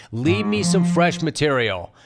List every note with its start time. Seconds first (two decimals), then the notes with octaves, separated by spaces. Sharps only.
0.24 G#2
0.58 F3